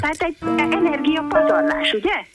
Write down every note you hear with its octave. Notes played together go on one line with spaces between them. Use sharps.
A#3 E4
D4
D#5 D6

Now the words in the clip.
Tehát egy energiapazarlás, ugye?